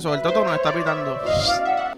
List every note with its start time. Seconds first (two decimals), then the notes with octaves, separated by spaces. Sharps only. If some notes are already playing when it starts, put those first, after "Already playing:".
0.08 B4 E5
0.28 C5
0.47 C#5
0.66 D5
0.87 E5
1.26 D#5 F5
1.46 D5 F5
1.65 E5 F#5
1.77 F#5